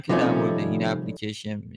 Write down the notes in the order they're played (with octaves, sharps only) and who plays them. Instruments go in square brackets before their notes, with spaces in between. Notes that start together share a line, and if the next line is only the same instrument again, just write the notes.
[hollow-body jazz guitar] C3 D#3 F3 G3 A3 C#4